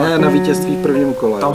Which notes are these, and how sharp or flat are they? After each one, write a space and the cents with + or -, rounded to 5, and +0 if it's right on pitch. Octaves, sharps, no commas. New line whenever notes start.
F#3 -10
C5 -25